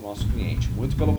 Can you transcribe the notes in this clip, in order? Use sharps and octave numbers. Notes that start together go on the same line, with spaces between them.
D#2 A2
D#3
A2
A#2
G#2 D3
F2 G#3